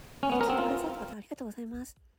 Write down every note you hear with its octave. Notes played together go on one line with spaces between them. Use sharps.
C#4
B3
A#4
C4
F4